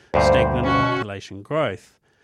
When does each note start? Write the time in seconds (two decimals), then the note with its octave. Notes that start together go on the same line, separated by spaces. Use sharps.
0.14 D2 G2 A#2 C5
0.64 B2 C#4 F#4